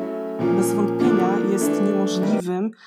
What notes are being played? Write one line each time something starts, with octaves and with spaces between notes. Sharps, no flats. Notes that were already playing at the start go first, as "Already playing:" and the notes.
Already playing: F#3 A3 C#4 E4
A#2 F3 A#3 C#4 F4
D3 F3 A#3 D4 F4
E3 A3 D4
D#3 G3 B3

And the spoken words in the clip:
Bez wątpienia jest niemożliwym,